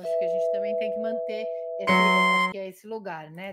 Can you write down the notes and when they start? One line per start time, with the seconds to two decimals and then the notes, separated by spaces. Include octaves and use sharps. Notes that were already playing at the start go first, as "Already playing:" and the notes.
0.04 B4 E5
1.87 F#3 C6 C#7